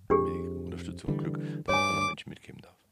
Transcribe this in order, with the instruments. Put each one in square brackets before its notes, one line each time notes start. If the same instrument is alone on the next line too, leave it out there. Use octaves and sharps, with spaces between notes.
[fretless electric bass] F2 [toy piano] D4 G4 G#4
[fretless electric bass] D3 E3 G3
[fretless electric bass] G2 [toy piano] C#5 G#5 [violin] D6